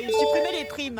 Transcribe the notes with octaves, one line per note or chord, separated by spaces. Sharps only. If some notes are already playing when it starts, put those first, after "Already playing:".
A4
A5
D5